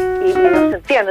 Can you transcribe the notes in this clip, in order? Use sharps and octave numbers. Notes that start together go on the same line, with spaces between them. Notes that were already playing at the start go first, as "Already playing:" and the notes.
Already playing: F#4
F#4
F4
D#4